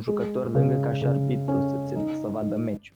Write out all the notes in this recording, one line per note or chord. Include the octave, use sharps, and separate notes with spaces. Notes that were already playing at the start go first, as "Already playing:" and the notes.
G#3
C#3
C#3
C#4
D#4
D#4